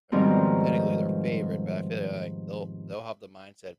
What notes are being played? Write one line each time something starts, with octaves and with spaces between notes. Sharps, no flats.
G#2 B2 D#3 F3 G3 C4